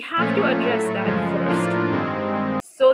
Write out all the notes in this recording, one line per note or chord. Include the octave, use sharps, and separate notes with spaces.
A#2 F3 A3 C#4
A2 F#3 A3
F#2 C#3 F3 G#3
A2 F3 A#3 D4 F4
G2 D#3 G#3 C4